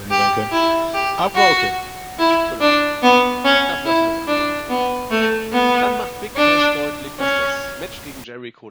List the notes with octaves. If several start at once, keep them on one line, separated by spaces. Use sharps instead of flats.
G4
E4
G4
F#4
E4
D4
B3
C#4
E4
D4
B3
A3
B3
D4
C#4